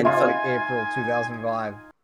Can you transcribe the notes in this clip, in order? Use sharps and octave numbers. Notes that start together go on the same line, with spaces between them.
D#4 F4 D#5 G#5 C6